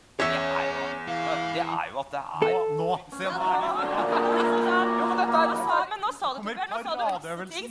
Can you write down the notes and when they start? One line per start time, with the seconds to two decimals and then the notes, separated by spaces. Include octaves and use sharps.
0.20 E2 C#4 C#5 E5
1.07 E3 F5
2.42 A4
3.12 C#4
3.35 F#3
3.78 D3
3.97 A#2
4.11 G#4
4.32 E4
4.43 A#4
4.69 F#4
4.82 D5
5.01 F#5
5.28 A#3
5.54 B5